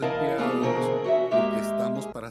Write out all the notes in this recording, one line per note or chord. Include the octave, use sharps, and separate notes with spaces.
E3 E4 A#4 D#5 F5 A5
G3 A#3 B3 C#4 G#4
B2 D3 E3 C4 G#4 A#4
C#4 F#4 D#5 E5
G#3 A#3 G4 E5
G#4